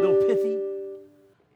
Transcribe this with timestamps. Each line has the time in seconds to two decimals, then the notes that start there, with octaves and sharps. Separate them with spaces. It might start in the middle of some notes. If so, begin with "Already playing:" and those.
Already playing: D4 G4